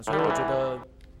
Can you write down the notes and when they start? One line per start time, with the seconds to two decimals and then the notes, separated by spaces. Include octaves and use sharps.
0.07 A2
0.13 G3
0.19 D3
0.24 G#2
0.30 E3